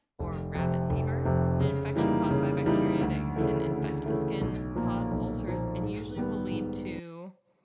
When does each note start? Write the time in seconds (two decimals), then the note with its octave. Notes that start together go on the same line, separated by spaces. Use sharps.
0.19 F1
0.55 F2 C3
0.90 F1
1.25 F2 C3
1.60 C#3
1.96 E3 G3 A#3 D#4
2.31 C#3
2.66 E3 G3 A#3 D#4
3.01 D2
3.36 C#3 E3 A3
3.71 D2
4.06 C#3 E3 A3
4.41 B1
4.76 A#2 F3 A#3
5.11 B1
5.46 A#2 F3 A#3
5.81 G#2
6.16 D#3 G3 B3
6.52 G#2